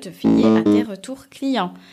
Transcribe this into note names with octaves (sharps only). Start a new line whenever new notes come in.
A1
A2
G#2